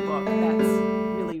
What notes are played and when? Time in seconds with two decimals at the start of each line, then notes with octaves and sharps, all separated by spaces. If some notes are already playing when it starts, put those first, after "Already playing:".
Already playing: G3
0.27 A3
0.59 G3